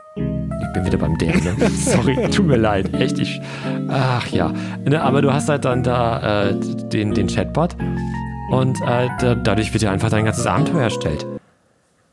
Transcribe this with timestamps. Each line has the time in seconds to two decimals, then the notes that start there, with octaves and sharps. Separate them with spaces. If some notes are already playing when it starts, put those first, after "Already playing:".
Already playing: D#5
0.17 C#2 C3 E3 G#3
0.51 E5
0.63 F5
0.74 F#5
0.85 C2 B2 G3 B3 A#5
1.04 A5
1.55 D2 C#3 E3 G3
1.90 A5
2.07 A5
2.24 E2 C#3 E3 G#3 C#4
2.93 C#3 F#3 A3 D4 E5
3.64 D3 G3 C4 E5
4.32 A2 F#3 A#3 D#4
4.97 E5
5.01 G#2 F3 A#3 F5
5.71 E2 C3 E3 F#5
5.89 D#5
6.40 A#2 F#3 A3 C4 F4 D5
7.10 C2 A#2 F3 A#3 D#5
7.80 C2 C3 F3 A3 G#5
7.97 A5
8.14 A#5
8.49 G#2 E3 G3
8.77 A#5
8.83 B5
8.93 A5
9.00 G#5
9.09 F#5
9.18 C2 A#2 F#3 B3 F5
9.88 F#2 D3 F3
10.18 D#5
10.22 E5
10.40 D5
10.56 B2 G#3 C#4 F4 C#5
10.74 C5
10.91 B4